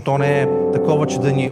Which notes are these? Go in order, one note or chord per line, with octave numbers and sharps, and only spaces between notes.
G2 F#3 C4 A4
G4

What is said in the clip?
то не е такова, че да ни